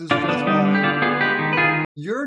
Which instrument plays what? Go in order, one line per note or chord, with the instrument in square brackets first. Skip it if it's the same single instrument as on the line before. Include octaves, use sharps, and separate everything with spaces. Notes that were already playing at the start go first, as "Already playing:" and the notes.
[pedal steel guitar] D3 D4 F4
B3 D4
G3 D#4
D3
G4
D3 D4 F4
B3 F4 G#4
G#3 G4 B4
D#3
B4
D#3 F4 G#4